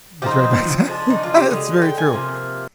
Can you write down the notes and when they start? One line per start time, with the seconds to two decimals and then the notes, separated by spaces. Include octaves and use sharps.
0.22 F3 C4 D#4 G4
0.87 F3 G#3 D4
1.10 D#4
1.23 F4
1.37 G4
1.50 D3 F3 G#3 G#4
1.82 G5
1.98 G#5
2.13 C3 F3 A#3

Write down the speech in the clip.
That's right. That's very true.